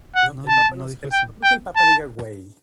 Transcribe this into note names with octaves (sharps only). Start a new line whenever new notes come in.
F#5
A5
G5
G5
A5